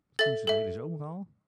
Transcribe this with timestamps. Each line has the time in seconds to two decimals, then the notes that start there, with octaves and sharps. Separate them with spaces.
0.19 A4 E5 A6
0.47 A4 E5